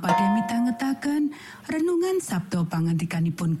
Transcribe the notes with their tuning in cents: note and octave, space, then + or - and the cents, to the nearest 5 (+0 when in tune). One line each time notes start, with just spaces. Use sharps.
F#3 +0 F4 +0